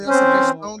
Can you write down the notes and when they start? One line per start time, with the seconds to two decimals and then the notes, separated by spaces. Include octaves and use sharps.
0.07 C#4
0.10 C5
0.13 C4